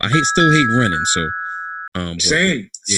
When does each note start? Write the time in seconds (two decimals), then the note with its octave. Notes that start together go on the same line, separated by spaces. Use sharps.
0.13 E6 G#6
0.40 E6 G#6
0.93 F#6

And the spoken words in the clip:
I hate still hate running, so um, Same, Yeah.